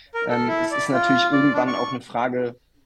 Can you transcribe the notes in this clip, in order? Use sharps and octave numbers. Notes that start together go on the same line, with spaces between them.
A#4
A4
E4
D5
F4
D5
D4
C#6